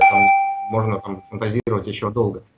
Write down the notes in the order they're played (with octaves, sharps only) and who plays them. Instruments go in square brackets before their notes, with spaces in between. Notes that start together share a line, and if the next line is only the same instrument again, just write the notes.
[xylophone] G5